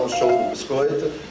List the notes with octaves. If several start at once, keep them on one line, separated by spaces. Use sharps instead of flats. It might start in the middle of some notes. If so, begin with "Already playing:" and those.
F5
E5
F5